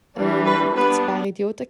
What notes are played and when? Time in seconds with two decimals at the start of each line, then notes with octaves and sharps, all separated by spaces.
0.17 E3 G3 D4
0.46 B4
0.75 G3 B3 D4 B4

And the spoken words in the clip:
ähm, ein paar Idioten